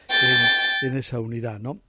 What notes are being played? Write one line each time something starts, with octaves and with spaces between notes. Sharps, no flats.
G5 A6